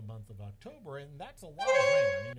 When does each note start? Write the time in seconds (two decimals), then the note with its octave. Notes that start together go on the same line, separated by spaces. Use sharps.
1.59 G5
1.66 C5
1.73 C#5